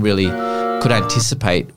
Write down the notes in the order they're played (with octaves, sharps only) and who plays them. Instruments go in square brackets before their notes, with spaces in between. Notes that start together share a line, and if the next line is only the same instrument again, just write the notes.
[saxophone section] A#2 F#3 A#3 [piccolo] F#6
[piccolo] E6
[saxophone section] D3 A#3 D4 [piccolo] D6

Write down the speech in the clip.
really could anticipate